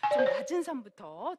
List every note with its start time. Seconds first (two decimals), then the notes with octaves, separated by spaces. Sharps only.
0.03 G#5
0.11 D5
0.19 C5
0.26 C#5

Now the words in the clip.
좀 낮은 산부터